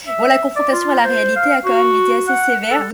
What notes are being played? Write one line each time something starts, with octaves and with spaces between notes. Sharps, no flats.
E5
D5
F4
C5
F5
F#4
F#5
A4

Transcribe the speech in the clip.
Bon, la confrontation à la réalité a quand même été assez sévère. Au